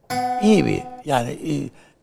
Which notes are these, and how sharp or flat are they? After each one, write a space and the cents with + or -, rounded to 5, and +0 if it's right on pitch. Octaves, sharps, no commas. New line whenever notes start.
B3 +35 F#5 +0